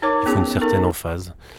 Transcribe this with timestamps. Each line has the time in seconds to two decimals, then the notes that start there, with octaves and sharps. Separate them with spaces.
0.02 D#4 A#4 C#5 D6
0.26 B3 C#4 G#4 A5
0.61 D#4 A4 A#4 C#6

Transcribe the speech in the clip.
il faut une certaine emphase,